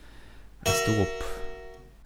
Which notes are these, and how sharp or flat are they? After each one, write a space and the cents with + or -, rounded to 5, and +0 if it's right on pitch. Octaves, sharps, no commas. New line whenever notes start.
F#4 +15 A#4 +0 E5 +30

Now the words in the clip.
Jeg sto opp